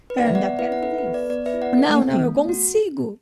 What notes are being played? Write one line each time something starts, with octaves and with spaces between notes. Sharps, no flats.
B4
D5
E5
B3 D5 F#5
E4 B4 E5
F#5
A4 B4 E5
B4
B3
D5
B3 D5
B4 E5
E4
D5 F#5
A4
B3
A3
F#4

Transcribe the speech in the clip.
É. Ainda quero fazer isso. Não, Enfim. não, eu consigo.